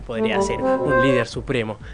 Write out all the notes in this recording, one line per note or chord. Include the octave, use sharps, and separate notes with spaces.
A3
G3
D2
C4
B2
C5
C#5